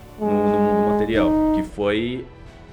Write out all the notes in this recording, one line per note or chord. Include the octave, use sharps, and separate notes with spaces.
G#3
D#4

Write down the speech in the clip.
no, no mundo material, que foi